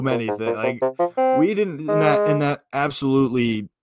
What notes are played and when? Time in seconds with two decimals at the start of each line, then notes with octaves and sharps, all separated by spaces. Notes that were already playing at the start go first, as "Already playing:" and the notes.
0.11 A#2
0.28 G#2
0.46 A#2
0.63 C3
0.82 C3
0.99 F3
1.18 C4
1.89 G#3